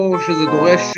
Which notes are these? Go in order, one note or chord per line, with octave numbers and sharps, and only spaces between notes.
A4
B2 G#3 C5